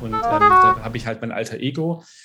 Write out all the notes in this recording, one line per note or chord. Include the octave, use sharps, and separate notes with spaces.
A4
A#3
D#4
G#4
F#4